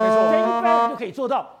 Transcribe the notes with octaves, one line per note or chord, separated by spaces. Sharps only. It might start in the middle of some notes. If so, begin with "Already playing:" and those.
Already playing: A3
A#3
A#3